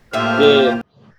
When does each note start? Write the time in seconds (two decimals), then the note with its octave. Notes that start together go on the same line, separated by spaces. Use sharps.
0.13 A2 A#3 F4 G4 C5 E5 F6